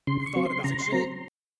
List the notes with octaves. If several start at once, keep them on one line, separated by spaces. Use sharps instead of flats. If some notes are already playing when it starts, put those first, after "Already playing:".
C#3 C6
C#6
F#3 C4
C6
C#3 A#5
C6
F#3 C4 A#5